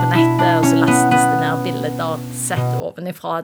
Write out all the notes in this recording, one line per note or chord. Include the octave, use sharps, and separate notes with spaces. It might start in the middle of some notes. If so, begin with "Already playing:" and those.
Already playing: B2 D4
E4
D4
C#4
B3
B3
B2